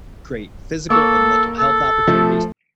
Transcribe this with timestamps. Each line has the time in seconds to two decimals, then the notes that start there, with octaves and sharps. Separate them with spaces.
0.90 A#3 A4 C#6 E6
1.58 A4
2.07 F3 A3